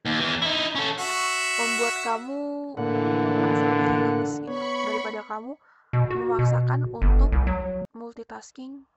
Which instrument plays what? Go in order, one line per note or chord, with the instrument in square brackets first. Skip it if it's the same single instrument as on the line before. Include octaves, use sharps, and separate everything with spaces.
[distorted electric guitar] D#2
E2 E3
D#4 E4
C#4 A4
[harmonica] F#4 E5
[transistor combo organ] A2 A#3 F#5 [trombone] D3 [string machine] E3
[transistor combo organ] B3 C#5 [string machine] B5 C#6 C#7
[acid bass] B2
F#4
B2
G1
C2
F#3